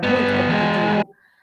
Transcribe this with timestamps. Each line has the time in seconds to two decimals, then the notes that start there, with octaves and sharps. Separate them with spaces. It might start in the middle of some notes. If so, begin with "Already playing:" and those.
0.03 G2 B3
0.49 E2 G#3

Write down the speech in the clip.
muito competitivo,